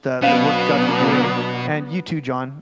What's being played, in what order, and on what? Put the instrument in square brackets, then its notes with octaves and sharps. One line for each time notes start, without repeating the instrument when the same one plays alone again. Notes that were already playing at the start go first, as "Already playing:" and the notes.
[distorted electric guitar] B2 [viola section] F#3 B3 D4 [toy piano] C#4 C5 F5